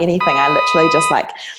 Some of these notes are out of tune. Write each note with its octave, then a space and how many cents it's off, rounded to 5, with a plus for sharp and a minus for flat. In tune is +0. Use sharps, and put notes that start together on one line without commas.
B5 +15 D#6 +0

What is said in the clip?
anything i literally just like